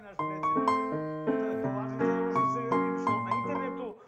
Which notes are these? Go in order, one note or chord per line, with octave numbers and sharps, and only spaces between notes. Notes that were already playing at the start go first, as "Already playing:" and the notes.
D#3 C6
C#6
A3 C4
C6
D#3
A3 C4
C3
F#3 A#3 C#4
C3 C#6
F#3 A#3 C#4 C6
A#2 C6
C6
F#3 A#3 C#4
C6